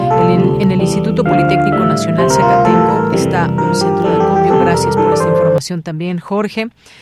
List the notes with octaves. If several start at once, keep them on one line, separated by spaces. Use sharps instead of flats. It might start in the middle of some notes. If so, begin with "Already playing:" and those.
Already playing: C2 A#2 G3 F4
A4
D2 C3 G3
E2 E3 G3
D2 D3 F3 F5
F5
A2 G3 E5
D2 C3 G3 C5
A#4
F4
F4
A2 E3 G3 A4
A#4
F2 C3 E3 G3
G2 F3 A#4
G4
F2 E3 G3 A4
G4
G4
F2 C3 G3 A4
A#4
G2 E3 G3 A4
D5
C5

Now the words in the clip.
en el Instituto Politécnico Nacional Zacatenco está un centro de acopio. Gracias por esta información también Jorge.